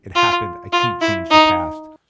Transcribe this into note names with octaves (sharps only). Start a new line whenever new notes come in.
F4
F4
E4
D#4